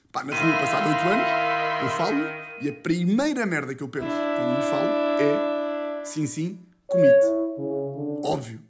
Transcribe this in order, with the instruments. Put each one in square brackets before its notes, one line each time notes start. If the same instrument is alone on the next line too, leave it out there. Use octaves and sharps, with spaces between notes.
[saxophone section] D#3 [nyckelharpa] E4 F5 [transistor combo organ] E5 B5 C6 [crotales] D#7
[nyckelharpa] D4 E4
[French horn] C#5
E4
C#3
D3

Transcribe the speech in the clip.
pá, na rua, passado 8 anos, eu falo-lhe e a primeira merda que eu penso quando lhe falo é sim, sim, comi-te. Óbvio,